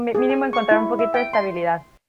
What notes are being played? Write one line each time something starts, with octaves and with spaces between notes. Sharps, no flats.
G#4
G#5
C#6
E4
E5
G5
C6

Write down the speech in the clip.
mínimo encontrar un poquito de estabilidad.